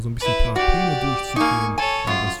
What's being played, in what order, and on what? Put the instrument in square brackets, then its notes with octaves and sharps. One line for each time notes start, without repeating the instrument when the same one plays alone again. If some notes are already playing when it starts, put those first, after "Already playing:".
[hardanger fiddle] E4 B4
[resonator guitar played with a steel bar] F#4 [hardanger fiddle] G4 D5
[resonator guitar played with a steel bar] A#3 D#4 [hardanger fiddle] G#5 C#6
[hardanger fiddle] A4 C#5 [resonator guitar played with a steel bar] G#5
[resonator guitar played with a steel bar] F#2 [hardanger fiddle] F4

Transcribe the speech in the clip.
so ein bisschen Pläne durchzugehen, äh, was